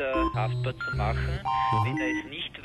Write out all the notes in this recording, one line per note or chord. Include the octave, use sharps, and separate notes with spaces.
A1 E4 C6
B2
F6
C#2 C3
G5 A#5 C6
D#4 B6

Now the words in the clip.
er haftbar zu machen. Mhm. Wenn er es nicht